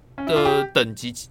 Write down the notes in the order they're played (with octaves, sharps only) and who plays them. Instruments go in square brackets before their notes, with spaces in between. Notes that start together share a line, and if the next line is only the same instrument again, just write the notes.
[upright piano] C#4
E4
F4
G4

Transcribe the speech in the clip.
的等级